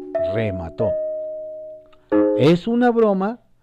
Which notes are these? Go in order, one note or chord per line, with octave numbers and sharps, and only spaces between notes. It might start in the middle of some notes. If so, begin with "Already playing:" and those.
Already playing: D4 F#4
E5
D#5
D#4 G#4 C5